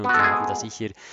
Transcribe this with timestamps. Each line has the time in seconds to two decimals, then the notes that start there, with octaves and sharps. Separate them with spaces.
0.04 B3
0.09 F#4
0.14 A4
0.19 G#3
0.24 G#4